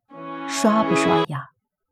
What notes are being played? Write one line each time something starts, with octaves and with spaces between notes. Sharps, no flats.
E3 C#4
E4 G#4